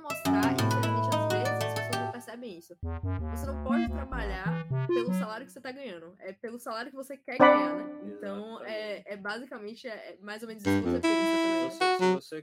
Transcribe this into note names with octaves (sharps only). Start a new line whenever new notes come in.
E5
F#2
C3
A2
B4
E4
D#4
F#4
D5
A3
A4
G4
E2
F#2
D#2
D2
A#3
D2
A1
E3
C3
F4
F#3
C4 D4 D5 F#5 B5
G2
F2
E4
F#4
F#3